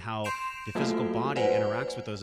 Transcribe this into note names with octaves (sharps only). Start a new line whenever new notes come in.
C6 G6 C7 D7 E7 F7
F#3 A3 A#3 F4 F#4 A4
B4 C5 D5 F#5 G#5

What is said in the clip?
how the physical body interacts with those